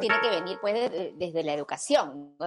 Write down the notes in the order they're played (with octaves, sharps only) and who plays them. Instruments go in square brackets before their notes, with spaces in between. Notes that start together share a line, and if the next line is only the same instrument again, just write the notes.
[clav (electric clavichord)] A4 A#4 C#5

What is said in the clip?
tiene que venir, pues, de- desde la educación, ¿no?